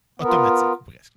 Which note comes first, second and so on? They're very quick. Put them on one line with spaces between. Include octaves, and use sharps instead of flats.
B3 A#4 F4